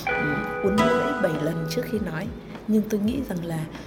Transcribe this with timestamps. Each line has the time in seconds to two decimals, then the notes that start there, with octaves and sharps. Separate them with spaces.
0.07 G#4 B4 G5
0.78 B3 E4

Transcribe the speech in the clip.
ừ, uốn lưỡi 7 lần trước khi nói. Nhưng tôi nghĩ rằng là